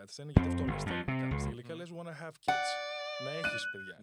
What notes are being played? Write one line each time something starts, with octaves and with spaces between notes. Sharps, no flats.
F2 C4
G1
F2 F3
C3
C#2
D5 F#5
F#6 D#7